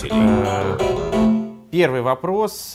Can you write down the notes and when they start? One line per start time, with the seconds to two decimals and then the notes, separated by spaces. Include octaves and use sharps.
0.10 A3 E4
0.27 B2
0.45 B3 D4
0.61 C2
0.79 B2 G3 C4 E4
0.97 E2
1.13 C3 F3 A3 E4